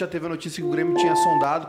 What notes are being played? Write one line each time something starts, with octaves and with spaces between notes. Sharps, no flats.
F4
A5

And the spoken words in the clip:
já teve a notícia que o Grêmio tinha sondado,